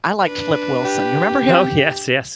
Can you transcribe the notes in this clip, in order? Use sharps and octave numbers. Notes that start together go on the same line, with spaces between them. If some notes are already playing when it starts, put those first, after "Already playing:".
D4 B4
G4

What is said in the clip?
I liked Flip Wilson. You remember him? Oh yes, yes.